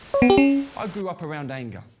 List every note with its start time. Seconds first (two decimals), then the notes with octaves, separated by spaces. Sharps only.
0.14 C#5
0.22 B3
0.30 G4
0.38 C#4